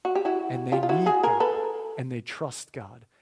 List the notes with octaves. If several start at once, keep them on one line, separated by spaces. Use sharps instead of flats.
F#4
G4
E4 F#4
F4 G4
F4
E4 F#4
F#4 G#4
G#4 A#4
A4 B4